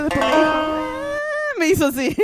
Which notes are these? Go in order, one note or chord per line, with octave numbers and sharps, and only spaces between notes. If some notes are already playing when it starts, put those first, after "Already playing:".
F3
A3
D#4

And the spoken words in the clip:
Y después me dijo, "Eh", me hizo así.